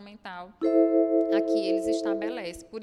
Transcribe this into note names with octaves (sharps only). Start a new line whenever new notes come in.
E4 A4 C5 E5